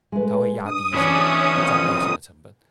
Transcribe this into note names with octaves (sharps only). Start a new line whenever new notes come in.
G#3 A3 B4
D4 D#6
E3 C#4 D4 E4
C2 F2